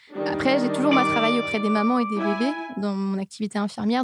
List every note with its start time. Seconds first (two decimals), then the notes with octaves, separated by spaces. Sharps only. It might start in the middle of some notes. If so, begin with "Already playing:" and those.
0.12 D#3 G3 D4
0.93 D5
2.17 E4 G#5